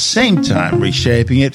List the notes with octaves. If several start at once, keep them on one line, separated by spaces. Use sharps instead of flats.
A#3 C4
C#4
D#3
D#4
C3 F4
F2